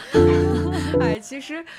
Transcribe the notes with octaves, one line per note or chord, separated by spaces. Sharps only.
F2 D3 F3 A4
D3 F3 B4